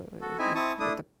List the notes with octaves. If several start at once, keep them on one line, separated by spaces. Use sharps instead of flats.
F#4 A4
C4 D#4 E4 E5 G#5
C4 E4 A5 C#6 D#6
A3 D4 E4 D#6